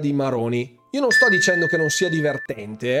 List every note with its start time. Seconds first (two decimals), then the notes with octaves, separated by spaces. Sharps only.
1.11 A6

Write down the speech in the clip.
di maroni. Io non sto dicendo che non sia divertente,